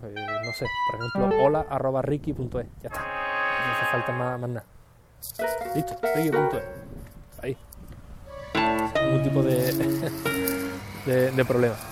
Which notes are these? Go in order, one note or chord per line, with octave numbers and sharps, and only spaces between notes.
G5
E5
C7
B5
F6
G3
A4
C4 C#4 D#4 G#4 C#5
A#4 B4 E5
F#4 F5
A#4 E5 F#5
F#4 A#4 B4 G5
C5 C#5
C#5 D5 B5
A2 A5
C#3 C#4 E4 D#5
C#4 A#4